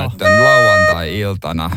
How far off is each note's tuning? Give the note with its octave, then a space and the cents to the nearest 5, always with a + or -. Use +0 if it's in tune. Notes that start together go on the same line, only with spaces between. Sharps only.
D#5 -10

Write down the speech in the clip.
käyttöön? Niin lauantai-iltana.